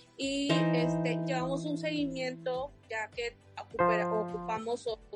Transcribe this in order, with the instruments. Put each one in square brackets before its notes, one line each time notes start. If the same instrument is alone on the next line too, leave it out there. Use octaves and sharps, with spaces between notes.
[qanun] E3 D#4 C5 A#5
[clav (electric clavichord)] F3 C5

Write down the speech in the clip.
y este llevamos un seguimiento ya que ocupamos o